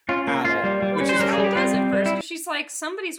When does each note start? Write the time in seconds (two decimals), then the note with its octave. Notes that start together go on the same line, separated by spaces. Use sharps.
0.09 C#4 F4
0.27 A#3
0.45 A#3 F4
0.64 G3
0.82 G3
1.01 C#4
1.09 C5
1.19 G3 A#4
1.33 G#4
1.38 G3
1.44 G4
1.55 C4 F4
1.74 G3
1.93 G3
2.06 E4